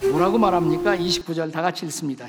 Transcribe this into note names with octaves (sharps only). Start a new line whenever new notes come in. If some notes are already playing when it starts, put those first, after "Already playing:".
G4
F4